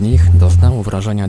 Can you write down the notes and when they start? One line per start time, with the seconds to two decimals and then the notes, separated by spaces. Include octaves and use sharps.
0.12 E2
0.24 F2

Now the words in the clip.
nich doznało wrażenia